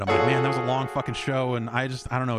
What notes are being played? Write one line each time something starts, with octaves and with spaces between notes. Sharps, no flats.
F4 F#4 G#4 A4 C#5 F#5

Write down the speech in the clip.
I'm like, man, that was a long fucking show, and I just I don't know,